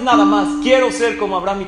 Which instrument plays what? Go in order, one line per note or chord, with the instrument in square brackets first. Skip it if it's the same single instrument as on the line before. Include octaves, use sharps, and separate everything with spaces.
[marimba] D4 D6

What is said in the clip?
nada más, quiero ser como Abraham,